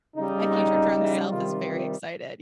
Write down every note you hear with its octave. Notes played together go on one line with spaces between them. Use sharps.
C#3 G3 D#4
C3 D#3 G3 F4